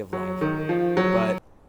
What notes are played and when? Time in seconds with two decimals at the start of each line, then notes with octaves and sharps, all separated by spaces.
0.13 F#3
0.41 D#3
0.69 F3
0.97 F#3